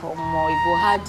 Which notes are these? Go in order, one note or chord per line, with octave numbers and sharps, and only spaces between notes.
A#5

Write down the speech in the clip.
oh my, go hard